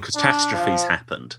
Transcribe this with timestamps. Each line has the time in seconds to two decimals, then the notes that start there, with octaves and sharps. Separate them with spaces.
0.15 D4
0.53 F3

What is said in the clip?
catastrophes happened.